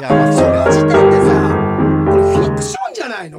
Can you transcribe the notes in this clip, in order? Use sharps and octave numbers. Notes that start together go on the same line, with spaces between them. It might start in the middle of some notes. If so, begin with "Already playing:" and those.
D#3 G#3 C#5 F5
F2 C5 D#5
D#3 G#3 A#4 C#5
G1 G4 A#4
F2 D#3 G#3
G1
F2 D#3 G#3
F1 G4
D#2 C#3 G#3